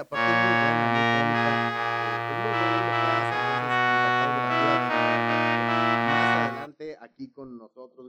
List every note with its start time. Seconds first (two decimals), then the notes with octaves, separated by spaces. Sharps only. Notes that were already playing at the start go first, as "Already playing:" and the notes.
0.14 A#2 C#5
0.93 A#4
1.33 G#4
1.72 A#2
2.51 E4
2.90 E4
3.30 B2 G#4
3.69 F#4
4.48 E4
4.87 A#2 D#4
5.27 D#4
5.66 E4
6.06 F#4